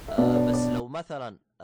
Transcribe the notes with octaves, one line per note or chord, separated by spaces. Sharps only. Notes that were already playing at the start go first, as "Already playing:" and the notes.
E5
B2 B3 D4 D5
D5
D5